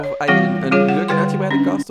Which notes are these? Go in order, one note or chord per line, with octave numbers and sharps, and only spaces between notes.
C#5
E3 G3 C4 F4 F#5 G5
G3 F4 G#4 C#5
F#5
D3 G3 B4 G5 C6
C#4 D4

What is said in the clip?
Of een, een leuke en uitgebreide cast?